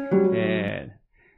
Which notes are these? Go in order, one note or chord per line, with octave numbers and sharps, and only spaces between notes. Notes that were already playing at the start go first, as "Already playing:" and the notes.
Already playing: C#4
F#3 G3